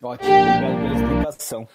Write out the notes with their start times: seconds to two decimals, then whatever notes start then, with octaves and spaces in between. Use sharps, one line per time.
0.24 C2 A#2 F3 A#3 D4 G4